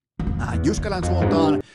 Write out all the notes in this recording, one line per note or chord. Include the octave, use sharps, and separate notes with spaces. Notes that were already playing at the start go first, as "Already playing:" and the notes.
E2
F2
E2
E2
F2
G#2
G2